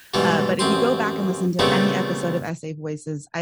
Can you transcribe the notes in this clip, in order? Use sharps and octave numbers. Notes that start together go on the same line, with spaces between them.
G#2 B2 E3 G3 G#3
A1 F#2 C4 C6
A#2 C#3 G3 A3 B3 C4